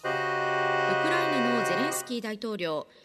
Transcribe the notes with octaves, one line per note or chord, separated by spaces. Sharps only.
C#3 F#4 G4 C5 D#5 F#6